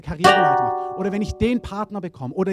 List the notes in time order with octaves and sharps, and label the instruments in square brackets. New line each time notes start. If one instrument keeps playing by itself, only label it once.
[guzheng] F#4 G4 D5 G5 A#5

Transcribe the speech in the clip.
Karriereleiter mache. Oder wenn ich den Partner bekomme. Oder